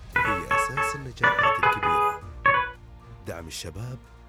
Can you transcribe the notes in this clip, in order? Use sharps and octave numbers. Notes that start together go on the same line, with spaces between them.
B4
A4 C#5
A4 C#5
A4 C#5
B4 D5
D5
A4 C#5
G#4 B4
G#4 B4
C#5
B4